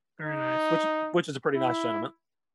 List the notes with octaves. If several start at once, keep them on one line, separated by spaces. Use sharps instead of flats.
D#4
E4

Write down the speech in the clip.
Very nice. which which is a pretty nice sentiment.